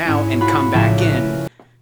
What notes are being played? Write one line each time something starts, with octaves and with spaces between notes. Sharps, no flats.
G#2 C#4 E4
F4 F#4 B5
A#1 A2 C#3 A#4 E5 E7
A#4 B4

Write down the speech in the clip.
out and come back in,